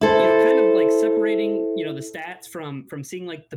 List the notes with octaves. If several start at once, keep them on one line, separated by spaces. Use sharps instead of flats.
E4 A4 C5